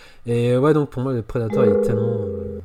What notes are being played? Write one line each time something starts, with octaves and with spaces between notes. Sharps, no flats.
G#3 G4 G#4 A#4 B4